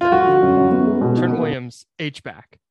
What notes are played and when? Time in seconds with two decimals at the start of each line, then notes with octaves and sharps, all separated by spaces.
0.01 F4
0.12 F3 F#4
0.27 D3
0.42 F#2
0.57 F#2
0.71 B3
0.87 G#3
1.01 B2
1.17 D#4
1.32 A#3